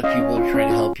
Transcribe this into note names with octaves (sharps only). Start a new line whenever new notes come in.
C#4 D#5 F5
C#4
F4
C#4
F4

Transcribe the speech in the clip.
of people that are trying to help